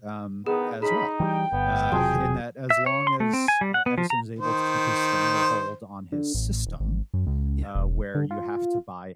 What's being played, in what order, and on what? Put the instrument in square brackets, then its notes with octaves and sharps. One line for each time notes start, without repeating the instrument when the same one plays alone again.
[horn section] D#3 E3 D#4 [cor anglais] B3 [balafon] G#4
[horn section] A2 C#4 B5 [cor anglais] D#4 [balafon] G#4
[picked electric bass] E3 G3 [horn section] G5
[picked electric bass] G1 [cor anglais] B3
[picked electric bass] E1 C3 F#3 [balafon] F4 A5 C6 [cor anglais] G#4
[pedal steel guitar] E5
C#5
C6
A3
C4
G#5
G3
F#5
B3
F3
A#5
[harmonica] D#3 C5
[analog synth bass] D3
A1
D#1
G#1
F#2
C#2
E1
D3
F4